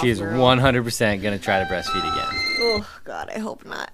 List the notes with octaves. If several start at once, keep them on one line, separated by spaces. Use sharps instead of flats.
G5
E6
C7